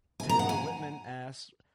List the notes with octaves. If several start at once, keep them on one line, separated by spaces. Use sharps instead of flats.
G#5
A#5
F#5
G#5